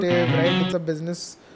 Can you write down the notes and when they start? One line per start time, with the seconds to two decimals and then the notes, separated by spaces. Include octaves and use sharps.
0.11 B2
0.28 C#3
0.46 F#3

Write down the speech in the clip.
positive right it's a business